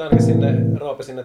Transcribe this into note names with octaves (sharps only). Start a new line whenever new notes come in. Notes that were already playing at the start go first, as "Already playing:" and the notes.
A2 C3 E3 A#3